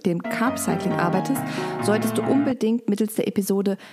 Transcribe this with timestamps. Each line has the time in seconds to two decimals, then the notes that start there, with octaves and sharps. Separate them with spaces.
0.24 A#3 E5
0.46 F#2 D#5
0.69 G3 G5
0.90 D#3 G5
1.13 A#3 G#5
1.35 C2
1.57 F#3
1.79 A#2
2.01 A3
2.23 C2